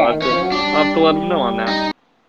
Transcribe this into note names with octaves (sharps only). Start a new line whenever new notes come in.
D#3
E3 C#4
F3
F#3
G3 D4
D#4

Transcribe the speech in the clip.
I'll have to, I'll have to let them know on that.